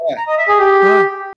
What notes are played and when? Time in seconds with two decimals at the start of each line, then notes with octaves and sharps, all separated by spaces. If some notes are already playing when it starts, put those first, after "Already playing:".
0.17 A#5
0.28 D#5
0.38 E5
0.48 G#4
0.59 G4